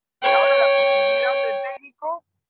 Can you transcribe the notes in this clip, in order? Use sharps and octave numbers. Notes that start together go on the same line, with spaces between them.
C#5 G5